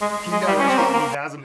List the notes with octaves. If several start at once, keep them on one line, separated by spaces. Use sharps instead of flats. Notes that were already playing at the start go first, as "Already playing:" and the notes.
G#3
G#3
G3
C#4
C4
A#3
A#3